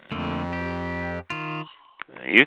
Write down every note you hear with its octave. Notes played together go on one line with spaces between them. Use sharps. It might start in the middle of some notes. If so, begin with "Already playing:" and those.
F2 D3 A3 A#3
G4
D#3 F4